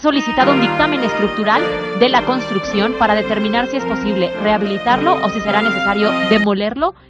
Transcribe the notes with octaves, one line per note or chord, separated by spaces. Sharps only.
D#4
D#3 G3 A#3 D4 F4
D#3 G3 A#3 D#5
D3 F3 A#3 D4 D5
D5
D#3 G3 D4 C5
D5
D3 A3 C4 D5
C5
D3 G3 C4
F3 C4 A#4
C5
F3 A3 D4
D#5
D3 G3 C4
D3 G3 C4 F5
F3 C4 D#5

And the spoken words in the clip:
solicitado un dictamen estructural de la construcción para determinar si es posible rehabilitarlo o si será necesario demolerlo